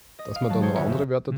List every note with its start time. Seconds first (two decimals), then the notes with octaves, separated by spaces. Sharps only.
0.19 D#5
0.36 F5
0.49 D#1 F#3 A5
0.62 G#4 A4 C5 C#5 G5 G#5
0.75 G1 F2 E5 G#5 C#7
0.89 G6 E7